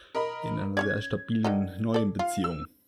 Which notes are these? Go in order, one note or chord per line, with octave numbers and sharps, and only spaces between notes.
A#4 D#5 B5
C#4 C#5 D5 G#6
D3 D#3 D#4
A4 D5
F4 F5
E6